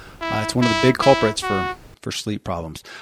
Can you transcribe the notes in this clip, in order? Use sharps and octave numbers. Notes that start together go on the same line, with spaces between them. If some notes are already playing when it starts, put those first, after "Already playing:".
E4
E4
E4
F#4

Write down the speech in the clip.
uh, it's one of the big culprits for for sleep problems.